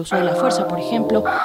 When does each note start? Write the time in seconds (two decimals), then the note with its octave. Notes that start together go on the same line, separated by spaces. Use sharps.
0.12 F3 D#4
0.66 F3
0.79 C3
0.92 D3
1.05 F2